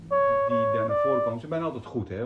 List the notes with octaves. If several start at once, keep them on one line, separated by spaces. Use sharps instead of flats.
C#5
C#5
D5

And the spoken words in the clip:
die, die daar naar voren komen, ze zijn bijna altijd goed, hè?